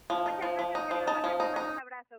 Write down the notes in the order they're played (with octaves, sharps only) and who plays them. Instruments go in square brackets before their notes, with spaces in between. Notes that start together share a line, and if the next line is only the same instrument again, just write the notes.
[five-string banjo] F3
D#4
F3
F3
D#4
F3
D#4 A5
F3
D#4
D#4